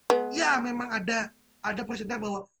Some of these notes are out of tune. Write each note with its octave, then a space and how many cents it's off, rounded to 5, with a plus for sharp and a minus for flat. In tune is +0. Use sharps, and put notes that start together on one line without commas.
G#3 +30 B3 +0